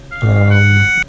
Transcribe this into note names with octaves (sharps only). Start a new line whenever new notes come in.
F5
F#5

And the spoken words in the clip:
um,